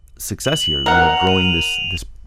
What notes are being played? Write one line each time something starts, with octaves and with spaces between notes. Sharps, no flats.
F#7
A#4 F#5 F7
D#7 F7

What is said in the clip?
success here you know growing this this